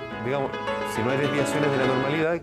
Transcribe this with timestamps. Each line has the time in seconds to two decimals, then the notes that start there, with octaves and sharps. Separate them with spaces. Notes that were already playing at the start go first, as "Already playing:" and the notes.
Already playing: A2 E4 G#4
0.11 G#3 B3
0.39 A2
0.53 G#4 B4
0.67 G#3 B3 A4 C#5
0.81 G#4 B4
0.95 A2 F#4 A4
1.09 C#4
1.23 G#3 B3 D4
1.38 C#4 E4
1.51 A2 A4
1.63 G#4
1.73 F#4
1.79 G#3 B3 E4 G#4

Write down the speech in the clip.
digamos, si no hay desviaciones de la normalidad,